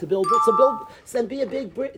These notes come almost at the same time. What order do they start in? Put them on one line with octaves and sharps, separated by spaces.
D6 E6 A5